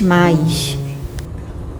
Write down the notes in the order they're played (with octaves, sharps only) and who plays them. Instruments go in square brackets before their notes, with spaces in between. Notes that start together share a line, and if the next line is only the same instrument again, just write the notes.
[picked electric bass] D3
D4
E3
A#2
C#3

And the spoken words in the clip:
mais